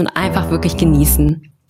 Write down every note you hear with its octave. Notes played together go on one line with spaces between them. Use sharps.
E2
C2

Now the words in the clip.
und einfach wirklich genießen.